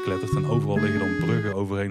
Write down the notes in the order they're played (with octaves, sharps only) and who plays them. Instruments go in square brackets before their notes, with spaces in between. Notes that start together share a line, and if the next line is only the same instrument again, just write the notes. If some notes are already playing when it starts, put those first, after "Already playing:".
Already playing: [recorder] F#4
[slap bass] C#4
D3
D3
[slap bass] A3 [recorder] G#4
[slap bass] D4
E3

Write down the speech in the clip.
klettert. En overal liggen dan bruggen overheen.